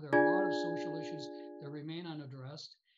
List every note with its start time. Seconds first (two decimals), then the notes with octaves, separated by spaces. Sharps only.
0.13 D4 F4 G#4 D5 G#5 G#6